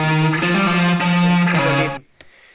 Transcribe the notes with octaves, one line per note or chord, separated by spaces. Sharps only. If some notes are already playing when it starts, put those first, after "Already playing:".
Already playing: D#3
F3
G3
F3
F3
D#3
C#3